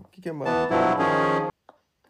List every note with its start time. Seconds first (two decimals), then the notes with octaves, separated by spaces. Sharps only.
0.45 E3 B3 A5
0.70 G2 B2 F3 F#3 E4
0.99 D#3 F3 C#4 G#4